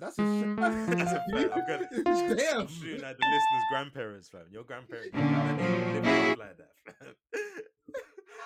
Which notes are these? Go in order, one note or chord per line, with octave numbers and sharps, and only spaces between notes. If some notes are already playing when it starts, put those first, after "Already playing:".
G#3
A3
F3
F5
A4
F#5
F4
A5
A#2 D3 C#4
A#2 F3 F#3
A#3 C#4 E4 F#4 G#4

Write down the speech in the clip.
That's a shot. That's a fact. I'm gonna- Damn. I'm shooting at the listeners' grandparents, fam. Your grandparents, your granddad didn't even live it up like that, fam.